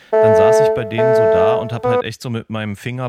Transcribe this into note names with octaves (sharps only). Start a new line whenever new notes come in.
A3
A3
B3